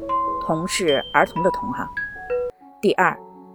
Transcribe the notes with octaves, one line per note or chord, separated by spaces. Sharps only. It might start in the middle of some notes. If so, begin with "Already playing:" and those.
C6
G7
B5
G#6
B4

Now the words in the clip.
童是儿童的童哈。第二，